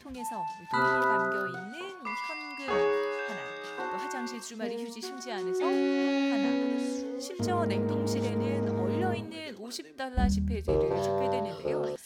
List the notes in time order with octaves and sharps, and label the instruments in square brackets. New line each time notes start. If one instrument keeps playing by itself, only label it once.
[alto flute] A5
[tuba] C3 [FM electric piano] B5 [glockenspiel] D#6 F6 F#6
[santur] F#5
C#6
[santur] B5 [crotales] D6 C7
[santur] D#4 D#5 F#5 [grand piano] G#4 C#5
[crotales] G6 E7
[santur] D4 F#4 C5
[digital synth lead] A#3
F#4
[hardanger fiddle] C#4
[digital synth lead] B3
[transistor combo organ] G#2 A#3
[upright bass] D#2 G3
[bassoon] D#2 [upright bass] C#3
[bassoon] G2
D2